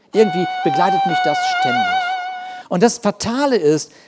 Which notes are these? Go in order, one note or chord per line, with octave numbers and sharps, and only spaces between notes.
F#5
G5
F#5